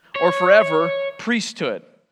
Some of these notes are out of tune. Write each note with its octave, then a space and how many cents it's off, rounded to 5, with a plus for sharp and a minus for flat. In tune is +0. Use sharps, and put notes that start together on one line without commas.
C#5 -5